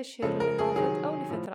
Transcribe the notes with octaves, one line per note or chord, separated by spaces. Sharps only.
C#3 F3 G#3 A4
A#4
G#4
C3 D#3 F#3 G#4
A2 F3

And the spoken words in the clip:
أشهر اللي طافت أو لفترة